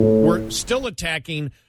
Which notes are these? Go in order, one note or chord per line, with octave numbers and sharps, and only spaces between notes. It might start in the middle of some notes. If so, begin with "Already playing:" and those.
Already playing: A2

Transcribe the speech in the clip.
We're still attacking